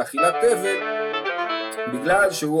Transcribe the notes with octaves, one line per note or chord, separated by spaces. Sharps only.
D3 E5
D3
D3
D3 B4
A3
D3
A2 A4
G4
F3
F4
A3 E4
A2
A3
A2
B2 D4
G3